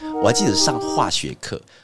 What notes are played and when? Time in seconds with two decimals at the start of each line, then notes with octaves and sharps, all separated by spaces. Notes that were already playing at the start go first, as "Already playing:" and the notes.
Already playing: D#4
0.14 A#4 F#5
0.37 D#4
0.58 G4 G5
0.81 D#4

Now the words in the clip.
我还记得上化学课。